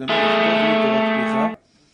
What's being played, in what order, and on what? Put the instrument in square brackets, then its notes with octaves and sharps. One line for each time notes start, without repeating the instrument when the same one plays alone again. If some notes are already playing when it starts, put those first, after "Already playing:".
[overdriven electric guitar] A3 G#4